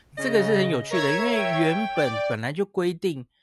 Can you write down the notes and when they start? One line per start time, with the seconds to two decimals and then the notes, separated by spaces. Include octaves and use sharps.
0.18 C#3 D#5
0.91 A#4 C#5 E5 G#6
1.39 G5
1.95 D5